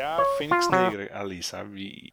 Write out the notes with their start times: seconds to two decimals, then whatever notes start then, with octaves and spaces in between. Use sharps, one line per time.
0.18 C#5
0.51 F4
0.72 F#3